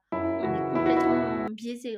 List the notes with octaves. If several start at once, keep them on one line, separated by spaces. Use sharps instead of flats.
F#2 E4
C#3 E3 F#4
E2 E4
F#4
E4
B2